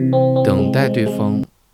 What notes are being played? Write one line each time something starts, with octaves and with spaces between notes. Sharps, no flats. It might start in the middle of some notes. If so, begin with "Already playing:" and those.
Already playing: C3 E3
C4
C4
G#3
G#3
G#3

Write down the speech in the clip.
等待对方，